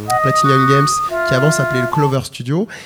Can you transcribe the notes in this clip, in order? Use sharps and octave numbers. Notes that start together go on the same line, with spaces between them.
D#5 F#5
D#6
F#4
F4 E5
A5